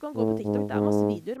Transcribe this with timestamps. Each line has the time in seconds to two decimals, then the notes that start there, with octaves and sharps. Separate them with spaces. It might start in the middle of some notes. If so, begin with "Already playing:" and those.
0.16 A2
0.45 G#2
0.73 G#2